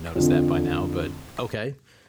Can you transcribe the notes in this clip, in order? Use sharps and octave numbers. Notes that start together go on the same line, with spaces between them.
F2 D3